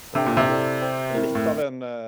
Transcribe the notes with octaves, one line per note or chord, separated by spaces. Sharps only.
C3 D4 A4 E5 G5
A#2
C3
E4 A4 D5
G4 C5 G5
C4 E4 A#4
A2